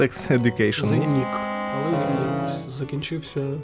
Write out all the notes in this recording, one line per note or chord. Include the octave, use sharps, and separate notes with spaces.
F#3
G#3 C4
G2 C#3 E3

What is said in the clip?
Sex Education. The? Nick. Але він якось закінчився